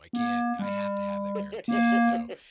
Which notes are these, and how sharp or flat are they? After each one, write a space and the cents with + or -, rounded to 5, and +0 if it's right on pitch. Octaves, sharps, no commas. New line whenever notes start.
A#3 +40
G3 +35
A#3 +10